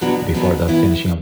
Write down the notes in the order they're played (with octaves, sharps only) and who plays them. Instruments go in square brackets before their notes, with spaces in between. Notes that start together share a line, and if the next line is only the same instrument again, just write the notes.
[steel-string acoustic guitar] B2 F#3 B3 D4 F#4
B2 F#3 B3 D4 F#4
E3 B3 E4